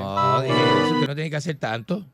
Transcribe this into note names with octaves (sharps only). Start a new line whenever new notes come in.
C3 B5 E6
D#3 B3 C#4 D5 B5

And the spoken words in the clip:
No, deje eso, usted no tiene que hacer tanto.